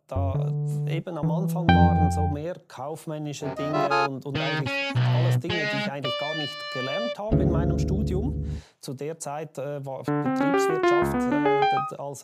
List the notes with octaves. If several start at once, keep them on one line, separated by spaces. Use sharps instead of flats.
F#2
D3
E3
F2 G5
F#2 C3
F2 D#5
C#3 G3 F4 E5
F4 A4 G#5 D#6 F6
D#3
C#4
B1
G#3
D5
G#1 D2 C#3 E3
D3
C4
C#4
G4
F#4
F4
C#2
B3
D4
G#4
G5
D#6